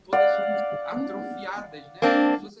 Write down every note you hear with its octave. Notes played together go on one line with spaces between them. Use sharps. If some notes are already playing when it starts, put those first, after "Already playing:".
D5 F5 F#5
A#3 C4 D4